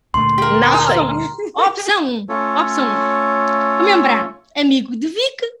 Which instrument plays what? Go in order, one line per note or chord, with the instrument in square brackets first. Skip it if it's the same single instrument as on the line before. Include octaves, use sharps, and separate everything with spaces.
[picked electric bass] D2 A#2 A3 [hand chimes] C6
[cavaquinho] G4 A#4
[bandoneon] A3 C#4 F4 A4 C#5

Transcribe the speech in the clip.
Não sei. Opção 1. Opção 1. Opção 1. Rembrandt, amigo de Vic